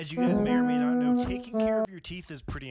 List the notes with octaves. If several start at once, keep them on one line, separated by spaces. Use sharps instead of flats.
B3
F3
G#3
B3
A3